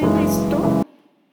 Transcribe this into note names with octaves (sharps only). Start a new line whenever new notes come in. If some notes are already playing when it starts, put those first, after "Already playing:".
F#1 F#2 C#3 E3 G#3
C#3 E3 G#3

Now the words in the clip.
en esto,